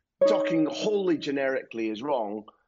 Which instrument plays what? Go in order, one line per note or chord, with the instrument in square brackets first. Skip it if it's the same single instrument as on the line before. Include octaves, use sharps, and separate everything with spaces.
[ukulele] D#4 C#5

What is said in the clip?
talking wholly generically is wrong,